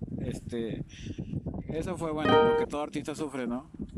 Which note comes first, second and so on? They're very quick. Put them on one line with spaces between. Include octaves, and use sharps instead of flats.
D#5 G5 A#4